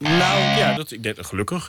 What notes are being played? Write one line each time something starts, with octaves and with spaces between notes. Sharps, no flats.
C#2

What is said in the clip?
Nou ja, dat, ik denk, gelukkig.